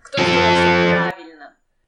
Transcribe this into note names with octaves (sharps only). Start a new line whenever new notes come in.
F3 A4